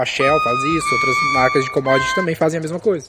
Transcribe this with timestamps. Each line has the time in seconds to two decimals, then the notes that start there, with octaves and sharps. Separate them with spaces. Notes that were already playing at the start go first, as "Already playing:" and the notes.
0.20 D#6
0.84 D6 C#7
1.86 C6 G6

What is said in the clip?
A Shell faz isso, outras marcas de commodity também fazem a mesma coisa.